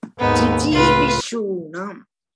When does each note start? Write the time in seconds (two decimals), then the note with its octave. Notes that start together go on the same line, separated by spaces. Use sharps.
0.19 D#2 G#2 B3 D#4
0.72 C#2 A2 F4 B4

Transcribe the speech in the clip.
ஜிஜீவிஷூணாம்